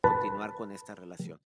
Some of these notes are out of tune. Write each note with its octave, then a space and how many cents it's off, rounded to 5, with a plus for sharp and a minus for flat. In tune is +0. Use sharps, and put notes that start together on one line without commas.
B4 +0 A5 +5